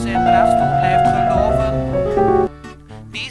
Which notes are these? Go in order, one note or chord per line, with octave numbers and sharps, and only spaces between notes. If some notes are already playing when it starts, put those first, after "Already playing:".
Already playing: A#2
F3 F#5
F5
F3 E5
F5
C#3 F#5
F5
F#3 F#5
F5
A#2 F#5
F5
F#3 E5
D#5
C3 E5
C3
F#3 C#5
G#4
A2 G4
F#4